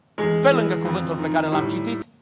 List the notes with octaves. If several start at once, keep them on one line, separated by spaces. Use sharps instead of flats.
E2 G#3
E3
F2
D#3
A2 G3